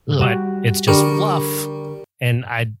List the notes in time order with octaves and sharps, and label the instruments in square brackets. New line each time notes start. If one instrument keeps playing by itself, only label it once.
[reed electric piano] G3 F#4 G4
[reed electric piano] D3 A#4 C#6 [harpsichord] G3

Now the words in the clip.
Ugh. but it's just fluff and i